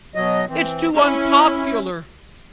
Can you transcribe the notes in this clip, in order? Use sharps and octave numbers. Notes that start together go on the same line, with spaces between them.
B2 F#3 D#5
E3 C4
C#4 E4